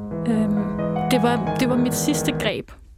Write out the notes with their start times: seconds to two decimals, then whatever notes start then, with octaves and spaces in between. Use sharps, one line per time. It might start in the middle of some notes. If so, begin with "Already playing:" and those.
Already playing: G#2
0.11 E3
0.34 G#2
0.57 G#2
0.78 E3 D#5
0.96 F#5
1.01 E3
1.13 G#5
1.25 G#2 G#5
1.47 D#3 G#5
1.70 E2
1.92 E2
2.14 D#3